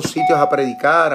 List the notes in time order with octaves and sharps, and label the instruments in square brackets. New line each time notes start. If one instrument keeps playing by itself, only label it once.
[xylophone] F#5